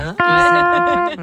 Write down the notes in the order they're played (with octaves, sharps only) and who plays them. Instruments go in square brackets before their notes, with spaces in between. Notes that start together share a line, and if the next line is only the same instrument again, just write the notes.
[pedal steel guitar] F4